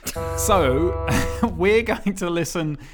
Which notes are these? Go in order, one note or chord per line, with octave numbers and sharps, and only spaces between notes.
C#2 F#2 E3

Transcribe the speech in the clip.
So, we're going to listen